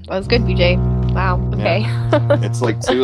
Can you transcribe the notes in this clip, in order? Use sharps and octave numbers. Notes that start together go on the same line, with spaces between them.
B1
A#2